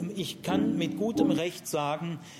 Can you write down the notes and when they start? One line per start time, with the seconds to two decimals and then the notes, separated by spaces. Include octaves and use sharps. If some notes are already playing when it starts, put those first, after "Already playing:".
Already playing: E3 A3 D4
0.49 F#2 D#3 G#3 C#4
1.15 D#3 G#3 C#4